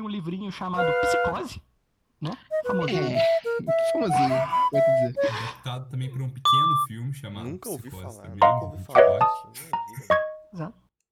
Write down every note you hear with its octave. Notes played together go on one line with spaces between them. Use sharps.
B4 F5
D#5
B4
F#4
E5
A#4
E5
F#5
E5
B5
E5
C#5
D6
D#5 F5 F#5 A#5 C6
B4 C#5 D#5 E5 F#5 D6
A5 D#6
A#5
D#5 C#6 G#6